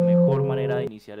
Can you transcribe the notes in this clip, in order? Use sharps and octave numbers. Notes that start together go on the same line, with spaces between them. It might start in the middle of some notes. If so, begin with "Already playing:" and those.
Already playing: F3
C#3